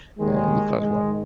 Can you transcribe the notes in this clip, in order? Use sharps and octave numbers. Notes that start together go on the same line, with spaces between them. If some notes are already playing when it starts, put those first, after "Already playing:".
D#2 D#3 G#3
G#2 D#3 G#3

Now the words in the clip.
Uh, because, well,